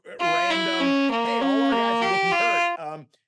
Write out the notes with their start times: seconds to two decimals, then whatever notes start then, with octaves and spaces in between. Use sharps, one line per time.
0.20 F4
0.50 E4
0.80 C#4
1.11 A#3
1.41 C#4
1.72 A#3
2.02 G4
2.32 F4